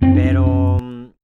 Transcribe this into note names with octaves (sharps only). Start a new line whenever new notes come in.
F#2 C4
D4
F#2 C#4
F#2 C#4